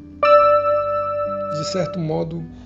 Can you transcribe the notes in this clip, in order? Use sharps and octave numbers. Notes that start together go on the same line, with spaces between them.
D5 E6